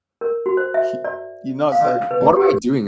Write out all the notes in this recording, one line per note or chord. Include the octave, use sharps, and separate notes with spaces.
A#4
F#4
C5
E5
D5
F5
B4
G4